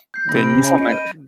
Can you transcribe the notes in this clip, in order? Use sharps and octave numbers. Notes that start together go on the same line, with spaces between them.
G6 C7
B5 A#6
D7
C#4
D#5
D#7